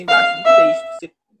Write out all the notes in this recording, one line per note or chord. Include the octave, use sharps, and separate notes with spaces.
F5
E5